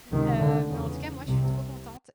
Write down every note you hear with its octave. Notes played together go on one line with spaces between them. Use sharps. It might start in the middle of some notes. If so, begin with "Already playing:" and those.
C#2 C3 D#3
D3
E2 C#3
C2 C3